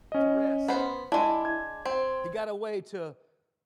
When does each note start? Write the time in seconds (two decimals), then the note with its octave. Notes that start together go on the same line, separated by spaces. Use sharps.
0.12 C#4 D#5
0.68 B3 C5
1.12 G#3 D4 E4
1.45 G#6
1.85 C4